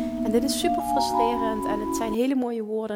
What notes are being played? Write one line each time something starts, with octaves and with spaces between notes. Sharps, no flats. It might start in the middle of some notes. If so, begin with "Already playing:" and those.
Already playing: A#3 B3 D#4 E5
D4
D4 F5
G#5
F#4 A#5
B5
C#4
E4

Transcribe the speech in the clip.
En dit is super frustrerend. En het zijn hele mooie woorden.